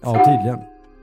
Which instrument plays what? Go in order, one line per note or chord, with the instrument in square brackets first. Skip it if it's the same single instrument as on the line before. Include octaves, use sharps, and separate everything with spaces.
[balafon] D#4 F4 G4 F5 F#5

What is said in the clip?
Ja, tydligen.